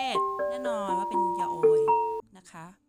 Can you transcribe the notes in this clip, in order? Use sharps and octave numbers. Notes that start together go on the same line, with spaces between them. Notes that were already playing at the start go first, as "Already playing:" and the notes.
Already playing: G5
G4
D5
D5
F4
F4
A#5
A4
A#5